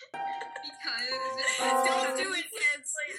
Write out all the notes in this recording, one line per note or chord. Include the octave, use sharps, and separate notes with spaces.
G5 A#5
C5
B3 C4 A#4